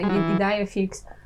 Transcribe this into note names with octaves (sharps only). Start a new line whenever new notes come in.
G#3
F#3
E3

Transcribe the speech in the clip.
ідея фікс.